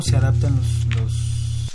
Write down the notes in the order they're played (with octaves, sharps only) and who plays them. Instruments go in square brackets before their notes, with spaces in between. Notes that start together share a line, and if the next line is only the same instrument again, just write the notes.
[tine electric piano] E2 A#2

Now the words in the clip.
se adaptan los, los